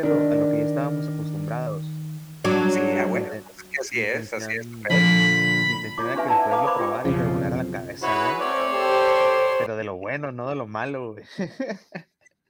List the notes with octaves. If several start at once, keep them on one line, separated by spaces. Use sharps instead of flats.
D#3 D4 A#4
F#3 D4
A#2 D3 F3 B5
F4 C#5 D6
C#4 D4 G4 B4 E5 G#5
E4 D5 F#5 A5 A#5 E6
B4 F5 A#5 D6 D#6
A#4 C5 D5 B5 D6
F4 G4 G5 D6
B1 F2 C#3 F3
E4 F#4 G#4 B4 C#5
A3 C4 C#4 C#5 D5
G4 A4 C5